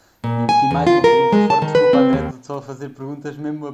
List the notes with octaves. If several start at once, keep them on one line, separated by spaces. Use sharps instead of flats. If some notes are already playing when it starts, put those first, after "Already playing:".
A#2
G#5
E2
F4
A#4
G#3
A5
D#3
B4
C4
D#2